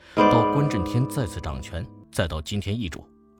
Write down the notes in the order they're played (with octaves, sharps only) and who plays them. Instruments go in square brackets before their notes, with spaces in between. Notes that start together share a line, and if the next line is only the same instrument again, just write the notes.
[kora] G#2 B3 C5 D5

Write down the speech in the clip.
到关震天再次掌权，再到今天易主，